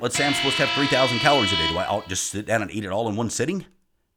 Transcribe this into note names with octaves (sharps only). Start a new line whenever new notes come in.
E4 F5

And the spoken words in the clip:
Let's say I'm supposed to have 3,000 calories a day. Do I just sit down and eat it all in one sitting?